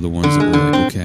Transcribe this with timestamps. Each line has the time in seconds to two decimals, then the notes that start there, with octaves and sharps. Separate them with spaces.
0.23 D3
0.40 G#3
0.53 D3
0.73 C4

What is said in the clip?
the ones that were like, okay,